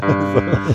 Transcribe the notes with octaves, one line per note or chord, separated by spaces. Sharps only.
G2